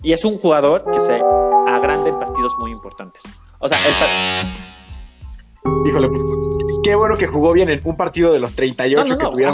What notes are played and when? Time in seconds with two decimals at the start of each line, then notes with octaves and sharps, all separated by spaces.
0.87 F3 G#4
1.17 B3 G4 D5 F#5
1.52 G#5
2.35 C#6
3.73 F#2
5.65 E1 D#3 C4 G4 G#4 C#6